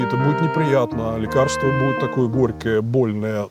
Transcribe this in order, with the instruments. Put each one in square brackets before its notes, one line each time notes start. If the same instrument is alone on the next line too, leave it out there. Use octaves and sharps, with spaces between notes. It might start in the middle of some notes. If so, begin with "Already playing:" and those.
Already playing: [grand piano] G3 [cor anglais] A#4
[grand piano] C3
D#4
D#2
[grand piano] A#3 [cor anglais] C5
[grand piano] D#3
A#3
D#2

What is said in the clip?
Это будет неприятно. Лекарство будет такое горькое, больное.